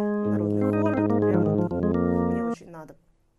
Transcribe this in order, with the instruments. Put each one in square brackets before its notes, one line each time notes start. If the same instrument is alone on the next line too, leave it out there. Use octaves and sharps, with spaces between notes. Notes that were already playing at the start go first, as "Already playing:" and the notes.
Already playing: [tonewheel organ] G#3
[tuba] G#2
[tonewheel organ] C4
D#4
D#4
C4
[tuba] G#2 [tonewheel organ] D#4
[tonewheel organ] A#3
G#3
F3
D#3
F3
[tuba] F2 [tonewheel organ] F3
[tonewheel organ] G#3
A#3